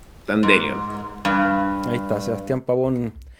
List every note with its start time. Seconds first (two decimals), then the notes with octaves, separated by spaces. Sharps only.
0.43 G#2
1.25 G2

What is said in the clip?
Dandelion. Ahí está, Sebastián Pavón,